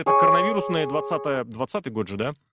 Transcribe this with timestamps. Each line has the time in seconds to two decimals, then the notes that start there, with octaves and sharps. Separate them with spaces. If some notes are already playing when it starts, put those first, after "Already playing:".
0.06 G#4 C#5 G#5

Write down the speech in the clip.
Это коронавирусная 20 20 год же, да?